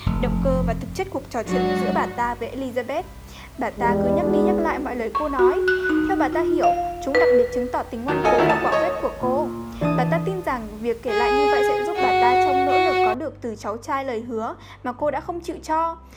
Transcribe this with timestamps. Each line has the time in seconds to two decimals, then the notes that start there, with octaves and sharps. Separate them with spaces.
0.06 F1
1.45 F#3 G#3 D4 F#4
3.78 E2 G3 G#3
4.22 G#3 B3 D4 E4 F#4 G#4
5.15 C#6
5.39 F#4
5.68 F#6
5.89 D#4
6.33 F4
6.63 F5
7.15 B4
8.08 D#3 F#3
8.24 C#4 F4 A4 D#5 G#5
8.38 D3 D#3 F#3 A3 E4
8.50 A5
8.72 C#5 D#5
9.21 A#2
9.81 E3 D4 A5 D#6
11.09 G#4
11.96 F#4
12.70 F#4